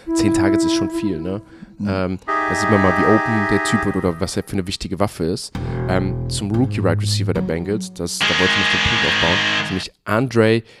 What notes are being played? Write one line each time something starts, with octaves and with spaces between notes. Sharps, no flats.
E4
D#4 G4 G#4 D#5 E5
E1
G#2
F#3
D#3 G#3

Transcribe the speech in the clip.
10 Targets ist schon viel, ne? Mhm. Ähm, da sieht man mal, wie open der Typ wird oder was er für eine wichtige Waffe ist. Ähm, zum Rookie Right Receiver der Bengals, das, da wollte ich mich den Punkt aufbauen, das ist nämlich Andre